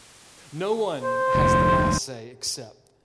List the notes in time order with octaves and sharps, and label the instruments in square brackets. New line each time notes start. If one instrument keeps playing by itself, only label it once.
[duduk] C5
[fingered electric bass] F1 D2